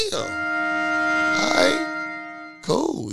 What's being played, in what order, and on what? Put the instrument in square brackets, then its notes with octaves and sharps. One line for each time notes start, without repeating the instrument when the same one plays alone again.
[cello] D#4 F5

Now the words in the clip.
All right. Cool.